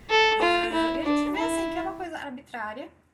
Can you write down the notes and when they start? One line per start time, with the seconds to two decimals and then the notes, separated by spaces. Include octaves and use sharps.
0.10 A4
0.41 F4
0.73 E4
1.05 D4
1.36 E4